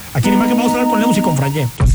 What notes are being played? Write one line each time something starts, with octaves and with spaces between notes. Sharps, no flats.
B3 D#4 A#5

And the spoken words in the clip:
Aquí en Imagen vamos a hablar con Lemus y con Frayé.